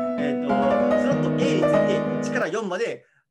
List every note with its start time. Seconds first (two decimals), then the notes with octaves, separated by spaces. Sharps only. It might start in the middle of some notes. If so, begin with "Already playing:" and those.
Already playing: B3 E5
0.18 B3
0.49 G#3 F5
0.62 C#5
0.70 D5
0.80 B3
0.91 D#5
1.11 D#3
1.42 D#3
1.62 D5
1.73 G#3 D#5
2.04 B3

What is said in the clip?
えー、とスロット A について1から4まで